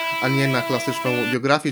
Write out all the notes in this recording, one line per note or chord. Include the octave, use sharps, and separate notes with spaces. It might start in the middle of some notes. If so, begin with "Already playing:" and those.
Already playing: E4
D4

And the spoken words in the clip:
a nie na klasyczną biografię.